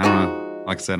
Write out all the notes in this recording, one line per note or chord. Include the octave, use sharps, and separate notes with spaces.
F3 G#3 D#4 F#4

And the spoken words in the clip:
I don't know. Like I said,